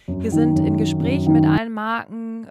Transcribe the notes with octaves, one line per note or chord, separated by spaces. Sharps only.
F#2
D#3
F#2
D#3
F#2
D#3